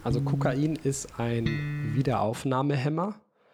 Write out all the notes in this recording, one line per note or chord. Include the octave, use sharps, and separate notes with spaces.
C#3
D3